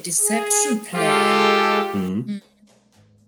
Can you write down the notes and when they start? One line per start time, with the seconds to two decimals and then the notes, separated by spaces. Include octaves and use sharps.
0.20 G#4
0.95 G#3 F4 G4 A4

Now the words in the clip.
Deception Plan. Mhm.